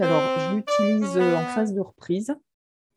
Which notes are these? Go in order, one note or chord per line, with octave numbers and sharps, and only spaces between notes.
C4
D5
C#4
B3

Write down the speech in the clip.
Alors, je l'utilise euh, en phase de reprise.